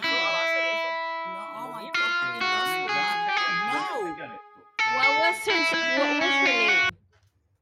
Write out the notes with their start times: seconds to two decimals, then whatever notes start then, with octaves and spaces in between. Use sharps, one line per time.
0.04 E4
1.94 F4
2.41 F#4
2.89 G#4
3.28 G4
3.37 G#4
4.79 A4
5.03 A4
5.50 E4
5.74 E4
5.97 D4
6.21 C#4
6.46 F4
6.68 F#4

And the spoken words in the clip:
hizo a base de eso. No, oh my mismo. God, fucking law school, man. No. What was her What was her name?